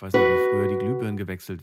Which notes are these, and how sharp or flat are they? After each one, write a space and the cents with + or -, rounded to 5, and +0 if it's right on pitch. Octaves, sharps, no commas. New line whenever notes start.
F#4 +20 B4 +0